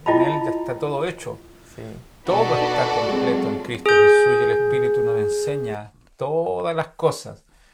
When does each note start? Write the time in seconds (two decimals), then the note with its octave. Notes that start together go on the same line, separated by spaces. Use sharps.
0.06 E4 F4 D#5 G5 A5 B5
2.26 B2 D#4 F#4 A4 B4 D5
3.08 F#3 G#3 C4 F4
3.86 G#4 G6